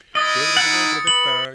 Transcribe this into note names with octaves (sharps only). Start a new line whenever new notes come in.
G#3 E4 D#5 D#6 A6
D#4 F#5 A6 C#7
B4 F#7